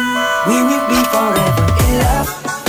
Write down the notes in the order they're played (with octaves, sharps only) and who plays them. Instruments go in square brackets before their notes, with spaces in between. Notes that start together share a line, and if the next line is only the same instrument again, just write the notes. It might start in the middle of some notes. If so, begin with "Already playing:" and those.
[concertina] D5 E5 C6 C#6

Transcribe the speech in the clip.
We will be forever in love